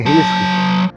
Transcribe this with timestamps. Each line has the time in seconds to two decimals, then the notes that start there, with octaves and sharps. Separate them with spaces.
0.06 F#3 A5